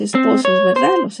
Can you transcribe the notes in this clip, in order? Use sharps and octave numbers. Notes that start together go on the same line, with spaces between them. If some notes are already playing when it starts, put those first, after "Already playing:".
C4
C#5
C5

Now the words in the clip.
esposos, ¿verdad? Los